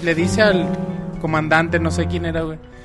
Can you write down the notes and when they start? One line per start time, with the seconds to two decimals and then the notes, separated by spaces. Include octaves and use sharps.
0.16 G2 D3 F#3 G3
0.47 E3 C#5 F5
1.22 A#2
1.63 F2